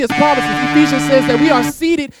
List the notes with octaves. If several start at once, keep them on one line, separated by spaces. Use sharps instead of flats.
D4 F#5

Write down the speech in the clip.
its promises. Ephesians says that we are seated